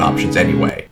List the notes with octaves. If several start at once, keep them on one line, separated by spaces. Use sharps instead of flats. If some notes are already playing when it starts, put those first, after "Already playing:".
Already playing: C#3 G#3 B3 D#4 D#5
B2 G#3 C#4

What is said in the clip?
options anyway.